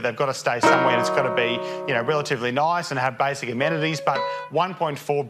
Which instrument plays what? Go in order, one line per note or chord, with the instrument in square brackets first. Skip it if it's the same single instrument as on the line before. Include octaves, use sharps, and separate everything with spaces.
[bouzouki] F#3 D#4 [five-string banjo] E4 A#4
[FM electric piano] C#5
[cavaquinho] B4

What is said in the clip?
they've got to stay somewhere, and it's got to be, you know, relatively nice and have basic amenities. But 1.4